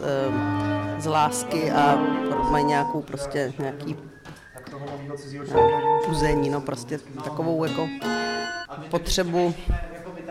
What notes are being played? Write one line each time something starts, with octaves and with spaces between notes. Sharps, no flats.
G#2 D4 D#5
A3 B3
D3 C4 D4
B3 A#5
A#4 A5
C#4
D#2 F4 G#4 F#6